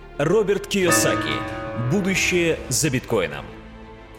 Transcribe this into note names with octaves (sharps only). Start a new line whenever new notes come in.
A2 D#4 C#5 D#6 A6 E7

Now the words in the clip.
Роберт Кийосаки «Будущее за биткоином».